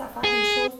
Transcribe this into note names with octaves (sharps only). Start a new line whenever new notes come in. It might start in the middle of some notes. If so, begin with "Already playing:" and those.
G#4